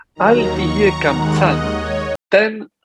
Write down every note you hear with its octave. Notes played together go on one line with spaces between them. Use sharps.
D#2 D#3 F#3 A#5
C#6
A#5
D#2 D#3 G#3 F#5
D#5
C#5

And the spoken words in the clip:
Al kamtsan, ten